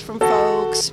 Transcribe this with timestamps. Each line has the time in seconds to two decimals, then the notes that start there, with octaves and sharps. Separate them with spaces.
0.21 F#4 A4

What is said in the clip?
from folks.